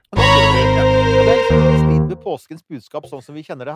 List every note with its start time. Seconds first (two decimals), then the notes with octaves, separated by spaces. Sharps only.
0.17 G#1 C#5 A#5 B5
0.55 A#4 C5
1.50 D#2